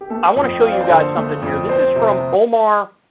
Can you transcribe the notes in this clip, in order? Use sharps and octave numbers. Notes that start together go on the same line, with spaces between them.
G4
A3 A4
F2
G5
C4 F5
D5
C5
D3 A4
A3
F2
C4 C5
C3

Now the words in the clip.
I want to show you guys something here. This is from Omar